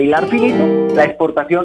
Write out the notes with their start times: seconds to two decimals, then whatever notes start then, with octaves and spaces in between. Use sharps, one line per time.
0.17 G4
0.27 G#4
0.38 A4
0.47 C3 E3 G3 A#3 A#4
0.89 A#4
0.95 B4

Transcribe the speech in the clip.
hilar finito, la exportación